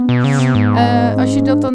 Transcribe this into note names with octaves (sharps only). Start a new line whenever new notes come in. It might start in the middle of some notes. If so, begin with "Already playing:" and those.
Already playing: B3
B2
C#3
C3
G#2
C4
C#4
D4